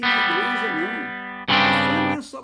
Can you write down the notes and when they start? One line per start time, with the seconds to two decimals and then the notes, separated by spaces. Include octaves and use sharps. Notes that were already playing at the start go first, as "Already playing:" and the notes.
0.03 G3 B3
1.48 G2 C#3 G3 A#3 C4 D4